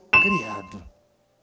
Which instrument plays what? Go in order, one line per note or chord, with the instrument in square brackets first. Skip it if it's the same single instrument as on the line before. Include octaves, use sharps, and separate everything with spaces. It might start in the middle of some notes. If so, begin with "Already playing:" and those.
[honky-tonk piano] C6 E7 F7